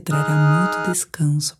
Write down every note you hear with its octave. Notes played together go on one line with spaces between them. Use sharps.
D#4 G#4 D#6 F6 F#6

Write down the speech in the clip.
trará muito descanso